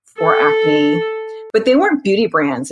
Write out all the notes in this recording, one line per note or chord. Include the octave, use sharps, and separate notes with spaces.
A4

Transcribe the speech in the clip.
for acne, but they weren't beauty brands.